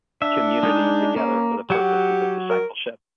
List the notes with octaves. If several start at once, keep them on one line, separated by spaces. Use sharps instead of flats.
D4 E5
G#3 D#4
A#3 C#4
F#3 G4 F#5
A#4